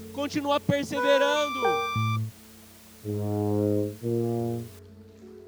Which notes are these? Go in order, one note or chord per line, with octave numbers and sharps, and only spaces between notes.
B4
D6
A#4 G5
A2
G#2
A#2